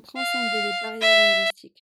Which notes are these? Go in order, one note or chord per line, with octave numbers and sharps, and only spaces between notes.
F5
E5